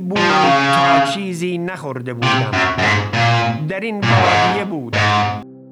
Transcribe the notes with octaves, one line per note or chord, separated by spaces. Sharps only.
F3
D#3
C#3
C3
F#2
F#2
G#2
A#2
A#2
G#2
F#2
G#2
G#2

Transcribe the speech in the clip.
بود تا چیزی نخورده بودم. در این بادیه بودم.